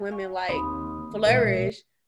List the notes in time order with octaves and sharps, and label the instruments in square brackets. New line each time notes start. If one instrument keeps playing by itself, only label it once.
[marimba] F5 G#5 C#6
[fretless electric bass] D#2 [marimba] C4 [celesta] B5 D#6
[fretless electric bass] A#1 [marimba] B2 F3 G#3 [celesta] A#4 C5 E5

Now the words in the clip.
women like flourish,